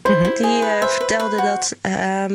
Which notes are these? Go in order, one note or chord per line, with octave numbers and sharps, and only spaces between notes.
E4 C5
E4
G#4
B4
C5 E5
B4
B4
F#4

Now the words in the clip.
Mm -hmm. Die uh, vertelde dat um,